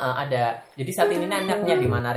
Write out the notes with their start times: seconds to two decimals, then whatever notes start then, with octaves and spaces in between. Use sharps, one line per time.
1.01 G#4
1.16 D#4
1.36 D6
1.48 G#3
1.66 F#4
1.85 G#2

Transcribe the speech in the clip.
uh, ada. Jadi Satin ini anaknya di mana